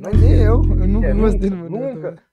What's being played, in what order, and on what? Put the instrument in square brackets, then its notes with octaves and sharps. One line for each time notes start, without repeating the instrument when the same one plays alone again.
[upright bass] F1 F4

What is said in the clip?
Não Mas nem eu. Eu nunca É, gostei do Manuel nunca. também.